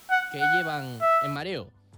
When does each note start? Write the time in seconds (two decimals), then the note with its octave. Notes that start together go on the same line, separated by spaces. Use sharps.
0.11 F#5
0.41 F#5
1.02 E5